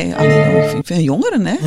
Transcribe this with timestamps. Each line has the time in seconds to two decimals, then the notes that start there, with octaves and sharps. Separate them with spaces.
0.15 A2 D3 A4 D#5 F5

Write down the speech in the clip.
Allee, jong, ik vind, ik vind jongeren, hè.